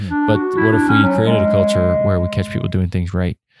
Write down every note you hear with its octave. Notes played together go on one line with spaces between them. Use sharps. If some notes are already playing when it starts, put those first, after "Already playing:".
D4
F#4
E4
D4
C#4
F#3
G#3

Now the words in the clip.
But what if we created a culture where we catch people doing things right?